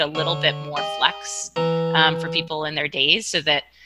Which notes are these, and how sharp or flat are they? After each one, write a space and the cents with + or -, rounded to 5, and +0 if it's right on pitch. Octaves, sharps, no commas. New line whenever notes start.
D3 +0 C#5 -25
G4 +45 D#5 +0
E3 +0 A#5 +0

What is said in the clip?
a little bit more flex um, for people in their days so that